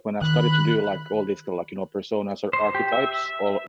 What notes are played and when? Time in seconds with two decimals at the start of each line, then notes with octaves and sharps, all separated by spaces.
0.21 D#3 B5 F#6
2.53 C5
2.75 G4
2.92 E5